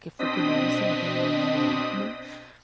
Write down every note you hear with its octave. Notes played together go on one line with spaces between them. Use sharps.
B2 C4 D4 D#5 D#6 B6